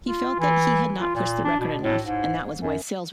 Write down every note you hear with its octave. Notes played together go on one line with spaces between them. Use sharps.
F4
E3
F4
A#2
D4
B2
A2
G#2
F#2